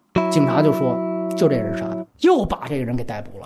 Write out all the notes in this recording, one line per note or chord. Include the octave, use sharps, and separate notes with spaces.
F#3 E4